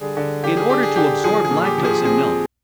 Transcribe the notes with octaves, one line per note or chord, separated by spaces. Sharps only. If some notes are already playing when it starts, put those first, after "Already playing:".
Already playing: D3 G3 G#4
D3
D3 G4
G#4
D4 G4
G#4
D3 G4
F3 G#4
G#4
A#2
G4
F3
G#4
C4 G#4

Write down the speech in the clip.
In order to absorb lactose in milk,